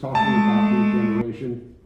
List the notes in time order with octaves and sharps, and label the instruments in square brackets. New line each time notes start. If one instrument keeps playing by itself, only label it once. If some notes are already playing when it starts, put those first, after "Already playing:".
[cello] G#3 A3 [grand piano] A5